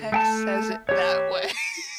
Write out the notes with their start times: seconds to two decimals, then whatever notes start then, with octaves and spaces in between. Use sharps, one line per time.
0.12 A3 G5 A5
0.89 G4 C#5